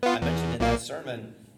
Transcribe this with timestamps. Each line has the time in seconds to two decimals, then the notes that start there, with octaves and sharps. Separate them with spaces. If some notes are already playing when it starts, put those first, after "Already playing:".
0.03 B3 F4
0.22 E2
0.60 B1 A#2 A#3